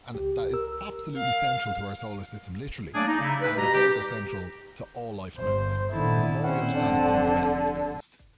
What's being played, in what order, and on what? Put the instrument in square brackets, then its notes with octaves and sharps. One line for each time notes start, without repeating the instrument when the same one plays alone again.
[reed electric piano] C#2 G4
A#4 E6
[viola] F5
[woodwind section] F#3 A3 A#3 D4 G#4 D5
D#4
C#3 D#4 E4
B4
B2 G3 G4 A#5
G4
[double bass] G1 [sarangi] C5
[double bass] A#2 D#3 [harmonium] D3 A5 [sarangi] E4
[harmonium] C4 C5 F#5 [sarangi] C#4
[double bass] F1 [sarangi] D3 [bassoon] D4